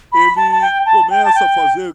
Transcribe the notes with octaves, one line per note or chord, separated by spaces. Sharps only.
B5
A5
A5
G5
A5
G5
A5
G5